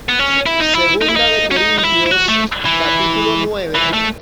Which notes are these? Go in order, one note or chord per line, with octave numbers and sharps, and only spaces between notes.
B3
C#4
E4
D#4
E4
D#4
E4
D#4
C#4
D#4
D#4
E4
E4
F#4
A3
E3
E3
A3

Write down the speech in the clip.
Segunda de Corintios capítulo 9